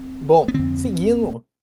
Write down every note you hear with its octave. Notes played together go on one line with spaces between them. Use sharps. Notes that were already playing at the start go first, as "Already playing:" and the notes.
Already playing: C4
B3
F2 D3 C4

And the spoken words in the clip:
bom, seguindo,